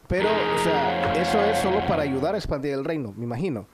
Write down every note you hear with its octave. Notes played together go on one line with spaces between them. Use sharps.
F2 D#4 G#4 A#4 A#5
C5 C#5 F5 F#5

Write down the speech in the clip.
Pero, o sea, eso es solo para ayudar a expandir el reino, me imagino.